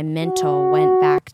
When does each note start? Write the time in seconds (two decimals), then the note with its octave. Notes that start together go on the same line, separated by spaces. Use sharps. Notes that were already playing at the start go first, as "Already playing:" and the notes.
0.24 F#4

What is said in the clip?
mental went back